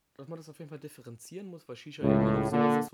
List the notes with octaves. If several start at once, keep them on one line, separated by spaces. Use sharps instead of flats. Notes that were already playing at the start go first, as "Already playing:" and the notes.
C#2 A2
A#2 D3